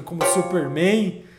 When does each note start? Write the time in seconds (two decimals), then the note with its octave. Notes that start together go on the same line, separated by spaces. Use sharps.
0.21 F3 F4 G4 C#5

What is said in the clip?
como Superman?